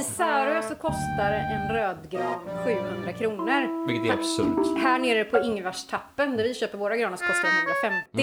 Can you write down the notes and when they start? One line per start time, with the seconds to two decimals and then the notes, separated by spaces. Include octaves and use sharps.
0.19 A3
0.88 F#1 D2 G5
2.15 B2 A#3 C#5 D#5 A#5
2.46 A#1 F#2 G3 D5
3.39 E4 C6
4.57 D#4 G4
5.34 C#5 F#5 F6
7.22 F4
7.44 D#4
7.67 C#5
7.90 A5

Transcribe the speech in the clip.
I Särö så kostar en rödgran 700 kronor. Vilket är absurt. Här nere på Ingvarstappen där vi köper våra granar så kostar de 150.